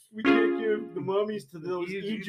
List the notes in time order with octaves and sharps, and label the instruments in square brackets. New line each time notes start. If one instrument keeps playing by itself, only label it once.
[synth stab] C#4 F4 G#4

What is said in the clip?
we can't give the mummies to those Egypts.